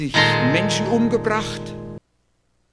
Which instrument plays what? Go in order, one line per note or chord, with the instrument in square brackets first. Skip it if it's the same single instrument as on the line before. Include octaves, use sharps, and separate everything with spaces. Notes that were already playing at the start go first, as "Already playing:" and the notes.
[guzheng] A#2 D#3 G#3 A4 A#5 C6